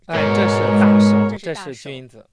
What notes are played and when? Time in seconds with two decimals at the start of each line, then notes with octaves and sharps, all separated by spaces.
0.14 G#2 B2 G#3 A#4 C#5